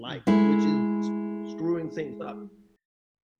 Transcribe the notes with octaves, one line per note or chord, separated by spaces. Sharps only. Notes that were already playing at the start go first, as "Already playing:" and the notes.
G#3 A3 E4